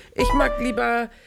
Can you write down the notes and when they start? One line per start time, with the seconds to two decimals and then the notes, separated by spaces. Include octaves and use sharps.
0.19 B4
0.30 B5
0.40 D5